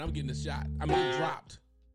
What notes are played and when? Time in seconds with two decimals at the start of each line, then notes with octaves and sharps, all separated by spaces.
0.06 D2
0.89 C3 C4 F#4 G5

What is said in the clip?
I'm getting a shot. I mean, it dropped.